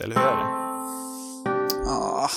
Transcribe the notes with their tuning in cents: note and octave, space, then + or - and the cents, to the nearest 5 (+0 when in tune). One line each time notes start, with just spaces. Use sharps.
A3 +0 C4 +0
D4 +0 G4 -15